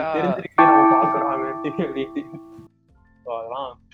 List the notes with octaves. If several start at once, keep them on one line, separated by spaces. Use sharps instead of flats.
E4 G5 A5 C#6 D6